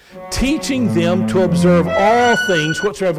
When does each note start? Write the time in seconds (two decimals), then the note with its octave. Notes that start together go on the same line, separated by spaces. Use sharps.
0.14 F#3
0.75 A2
1.45 F2
1.89 E5
2.20 F#6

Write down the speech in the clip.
teaching them to observe all things whatsoever